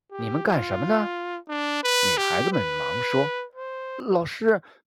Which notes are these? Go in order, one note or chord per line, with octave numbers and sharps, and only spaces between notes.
G4
F4
D4
B4
G4
B4
C5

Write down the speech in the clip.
你们干什么呢？”女孩子们忙说：“老师，